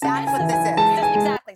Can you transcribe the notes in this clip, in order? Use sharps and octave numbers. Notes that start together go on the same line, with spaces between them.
C#3 A5
G#5
E3
G#5
G#3 A5
G#5
G#3